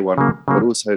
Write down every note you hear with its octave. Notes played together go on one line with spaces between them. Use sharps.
C#3 F#3 A#3
C#3 F#3 A#3